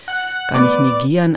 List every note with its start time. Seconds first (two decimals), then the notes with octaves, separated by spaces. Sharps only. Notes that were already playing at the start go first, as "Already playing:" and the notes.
0.08 F#5
0.54 B3 D5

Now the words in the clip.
gar nicht negieren.